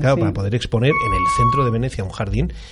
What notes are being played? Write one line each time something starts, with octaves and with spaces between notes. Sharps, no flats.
C#6